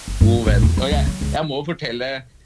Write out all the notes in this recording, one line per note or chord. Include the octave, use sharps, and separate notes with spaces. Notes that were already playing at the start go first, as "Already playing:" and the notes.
G1
G2
F2
A#1
E2
F#3
C#2
F#3
C#2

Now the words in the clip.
God venn. Og jeg, jeg må fortelle